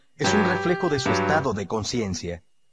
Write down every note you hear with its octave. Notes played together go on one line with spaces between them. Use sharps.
G2 F#3 G4
G2 F#3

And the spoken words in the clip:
es un reflejo de su estado de conciencia.